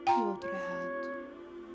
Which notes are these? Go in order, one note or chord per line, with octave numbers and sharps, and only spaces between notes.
F4 G5 A#5
C#5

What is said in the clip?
e outro errado.